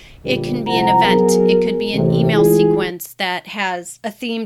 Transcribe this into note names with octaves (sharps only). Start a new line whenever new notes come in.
A#1 D3 G3
C2 F3 F4 C5 F#5 A#5
F#3 B3 G#4 A#4
A1 C3
E3 G#3 E4 F4 G4 G#4